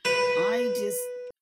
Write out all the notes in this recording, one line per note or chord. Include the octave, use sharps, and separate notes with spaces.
B4